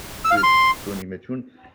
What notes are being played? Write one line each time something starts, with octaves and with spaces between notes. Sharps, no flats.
E6
F5
F6
C6